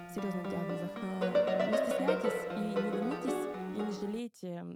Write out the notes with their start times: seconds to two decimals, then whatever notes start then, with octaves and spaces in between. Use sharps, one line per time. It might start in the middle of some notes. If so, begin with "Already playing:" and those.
Already playing: F3
0.18 G3
0.44 G3
0.69 D4
0.96 A#3
1.21 F#3 B4 C#5
1.35 C5 D5
1.47 F#3 C#5 D#5
1.60 D5 E5
1.72 C4 C#5 D#5
1.91 B4 C#5
1.98 F#3
2.08 A#4 C5
2.24 F3 A4 B4
2.50 F3
2.76 F3 A4 B4
2.93 F#4 G#4
3.02 B3
3.11 G4 A4
3.27 D4 F#4 G#4
3.54 F#3
3.79 F#3 G#4 A#4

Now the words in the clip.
серьезных диагнозах, э, не стесняйтесь и не ленитесь, и не жалейте